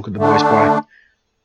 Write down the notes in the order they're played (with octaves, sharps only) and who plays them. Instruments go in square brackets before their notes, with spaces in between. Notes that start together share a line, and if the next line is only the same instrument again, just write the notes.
[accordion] D3 A3 D4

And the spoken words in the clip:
look at the boys play.